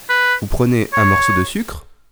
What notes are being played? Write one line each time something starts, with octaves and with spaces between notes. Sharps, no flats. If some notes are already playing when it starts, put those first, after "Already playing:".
B4
C#5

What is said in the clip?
Vous prenez un morceau de sucre,